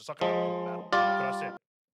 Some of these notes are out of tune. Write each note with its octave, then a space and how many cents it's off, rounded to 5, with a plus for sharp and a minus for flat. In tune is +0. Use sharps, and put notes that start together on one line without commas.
F3 +20 G#3 +0
G3 +0 F4 +10 D5 +0